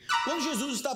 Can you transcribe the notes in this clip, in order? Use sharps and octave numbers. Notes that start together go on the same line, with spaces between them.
A#5 B5 D6 E6 F#6